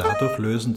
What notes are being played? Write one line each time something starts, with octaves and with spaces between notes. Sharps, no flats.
A4
G#5
D#5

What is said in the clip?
dadurch lösen,